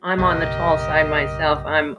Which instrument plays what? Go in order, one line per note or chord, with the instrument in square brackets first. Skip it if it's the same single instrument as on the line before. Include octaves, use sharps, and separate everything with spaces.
[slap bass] F#1 B1 A2 [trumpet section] G4 A#4 D#5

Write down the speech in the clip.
I'm on the tall side myself. I'm